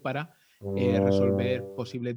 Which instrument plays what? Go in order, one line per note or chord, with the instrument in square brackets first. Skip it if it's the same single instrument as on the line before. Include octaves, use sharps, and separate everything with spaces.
[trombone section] G2